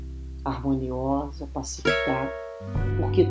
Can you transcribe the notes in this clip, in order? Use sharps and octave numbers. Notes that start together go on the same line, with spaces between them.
A#4 C#5 E5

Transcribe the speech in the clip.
harmoniosa, pacificada, porque